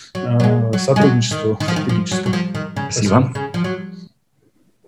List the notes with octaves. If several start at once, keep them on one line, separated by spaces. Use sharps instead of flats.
F#3
F#3
G#3
F#3
G#3
F#3
D#3
D#3
F3
D#3
F3
F#3
F#3
F3
D#3
C#3
D#3
C#3
F3
F#3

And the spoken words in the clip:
э, сотрудничество стратегическое. Спасибо. Спасибо.